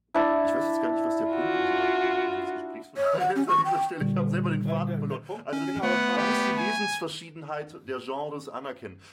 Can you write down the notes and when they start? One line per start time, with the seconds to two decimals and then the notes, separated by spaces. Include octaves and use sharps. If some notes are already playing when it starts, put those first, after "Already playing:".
0.14 D4 E4
1.31 F4 F#4
2.97 C#5
3.20 F#5
3.35 C#4
3.49 C#6
3.65 G5
4.00 A#2 D3 G3
5.53 C#4
5.83 A3 B3 F#5
6.18 G4
6.58 G#5